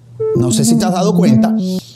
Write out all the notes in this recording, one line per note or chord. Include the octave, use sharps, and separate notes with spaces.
A4
F4
A3
A#3
A3
F#3
F3
F3
A3
A3
A3
F#3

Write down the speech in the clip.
No sé si te has dado cuenta